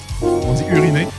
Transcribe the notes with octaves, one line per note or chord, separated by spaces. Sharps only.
D#3 F#3 C4 F4
C#3 A3 C4 F#4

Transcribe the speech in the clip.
On dit uriner.